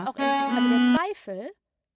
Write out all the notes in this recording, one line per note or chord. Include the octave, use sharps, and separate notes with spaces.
C#4
B3